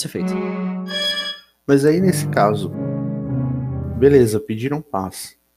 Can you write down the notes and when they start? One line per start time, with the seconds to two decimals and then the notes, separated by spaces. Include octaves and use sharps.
0.19 F#3 G#3
0.90 D5 G#6
1.95 G#2 D3 D#3 F3 G3
2.71 C3 D#3 F3 G#3 C#4
3.24 D#2 A2 C3 B3 C#4
3.66 E2 G#2 G3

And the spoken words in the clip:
ser feita. Mas aí, nesse caso, beleza, pediram paz.